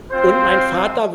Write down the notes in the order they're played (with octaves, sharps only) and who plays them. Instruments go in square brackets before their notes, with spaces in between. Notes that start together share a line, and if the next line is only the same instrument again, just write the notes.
[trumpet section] C4 F4 C5